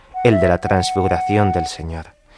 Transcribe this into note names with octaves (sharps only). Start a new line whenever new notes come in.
F#5
E5
F#5